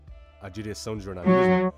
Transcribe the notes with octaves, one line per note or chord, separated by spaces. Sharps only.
F#3